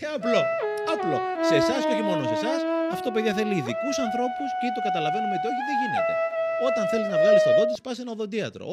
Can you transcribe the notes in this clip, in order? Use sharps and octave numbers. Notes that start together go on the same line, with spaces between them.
E5
G#4
F#4
E4
D#4
E4
F#4
E5
F#5
F#5
G#5
E5
E5
D#5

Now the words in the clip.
Ε, απλό. Απλό. Σε εσάς και όχι μόνο σε εσάς, αυτό παιδιά θέλει ειδικούς ανθρώπους και το καταλαβαίνουμε ότι όχι, δεν γίνεται. Όταν θέλεις να βγάλεις το δόντι, πα σε ένα οδοντίατρο.